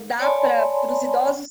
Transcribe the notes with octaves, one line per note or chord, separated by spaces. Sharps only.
C#5 D5 G#5 A5 B5 C6